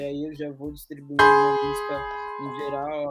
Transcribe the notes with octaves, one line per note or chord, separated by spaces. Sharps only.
G#4 B5 C6 G6